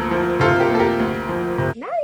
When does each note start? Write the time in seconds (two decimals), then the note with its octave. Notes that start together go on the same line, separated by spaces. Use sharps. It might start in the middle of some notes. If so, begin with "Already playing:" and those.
Already playing: D2 F3 A#3 A4 A#4
0.11 F3
0.40 C3 F4 A4
0.60 G4 A#4
0.70 A#3 A4
0.79 G4 A#4
1.00 D2
1.29 F3
1.58 C3